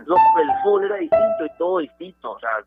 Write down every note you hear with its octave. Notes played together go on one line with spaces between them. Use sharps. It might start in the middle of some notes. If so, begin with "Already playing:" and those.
A5
G5
E5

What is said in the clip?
El fútbol era distinto y todo distinto, o sea,